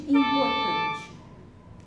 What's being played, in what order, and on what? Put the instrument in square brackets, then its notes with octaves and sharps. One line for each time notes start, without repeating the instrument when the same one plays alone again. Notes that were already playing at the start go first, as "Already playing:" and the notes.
[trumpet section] A4 [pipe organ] D6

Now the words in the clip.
importante.